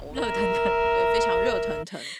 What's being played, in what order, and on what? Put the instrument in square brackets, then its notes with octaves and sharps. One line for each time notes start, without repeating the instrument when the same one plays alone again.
[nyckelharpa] A#4 E5